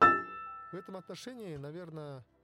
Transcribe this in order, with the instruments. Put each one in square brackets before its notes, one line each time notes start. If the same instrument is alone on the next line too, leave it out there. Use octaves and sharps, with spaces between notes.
[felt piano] E6 A6